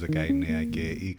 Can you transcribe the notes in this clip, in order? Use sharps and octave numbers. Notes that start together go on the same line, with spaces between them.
D#3
C#4
A#3
G#1 G#2